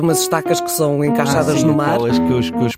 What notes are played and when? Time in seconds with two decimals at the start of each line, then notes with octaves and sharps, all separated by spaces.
0.10 F#4
0.46 F4
1.07 A#3
1.31 F2
1.54 D#4
1.87 G#5
2.09 E2
2.53 A#3